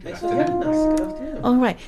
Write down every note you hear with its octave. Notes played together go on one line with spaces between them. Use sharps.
F4
D#4